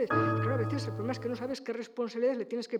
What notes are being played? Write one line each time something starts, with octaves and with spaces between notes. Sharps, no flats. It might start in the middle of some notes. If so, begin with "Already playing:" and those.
A2 D#4 A4 D5 D#6 G#6